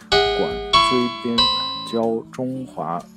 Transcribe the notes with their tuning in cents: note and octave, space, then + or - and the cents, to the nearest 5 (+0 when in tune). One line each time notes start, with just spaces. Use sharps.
G#4 -40 D#5 +45 F#5 -5
E4 +30 C#6 +0
C5 +0 B5 -5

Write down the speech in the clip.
管追编交中华